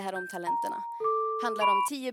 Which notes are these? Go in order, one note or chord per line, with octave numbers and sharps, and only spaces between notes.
G6
A#5
A4 D6
B5 C#6 D7 F7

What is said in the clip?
här om talenterna handlar om tio